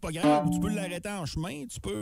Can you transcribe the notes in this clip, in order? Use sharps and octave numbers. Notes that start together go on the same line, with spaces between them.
D3 D4
F3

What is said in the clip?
pas grave, ou tu peux l'arrêter en chemin, tu peux.